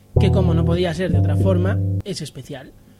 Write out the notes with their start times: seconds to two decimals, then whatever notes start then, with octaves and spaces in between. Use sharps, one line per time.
0.16 F2 B2 E3
1.09 G2 F3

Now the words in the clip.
que como no podía ser de otra forma, es especial.